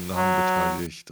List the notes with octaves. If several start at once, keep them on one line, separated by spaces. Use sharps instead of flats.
F#3